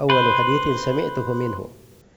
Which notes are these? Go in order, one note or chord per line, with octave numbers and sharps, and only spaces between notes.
B4 C5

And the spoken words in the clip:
awwalu haditsin sami'tuhu minhu."